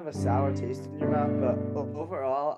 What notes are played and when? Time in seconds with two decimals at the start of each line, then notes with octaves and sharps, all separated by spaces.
0.14 G2 D3 G3 C4 G4
1.01 G2 B2 A3 D4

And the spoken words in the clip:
of a sour taste in your mouth. But overall,